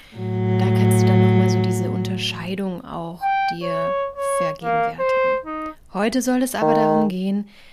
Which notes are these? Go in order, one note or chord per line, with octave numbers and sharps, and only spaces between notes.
A2 F#3
G5
C#5
C#5
A#3
C5
D#4
D#3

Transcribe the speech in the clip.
Da kannst du dann nochmal so diese Unterscheidung auch dir vergegenwärtigen. Heute soll es aber darum gehen,